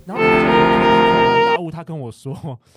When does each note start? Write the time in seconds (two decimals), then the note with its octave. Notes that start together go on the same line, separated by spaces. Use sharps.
0.17 D2 C3 F3 A4
0.49 A#4
0.81 A#4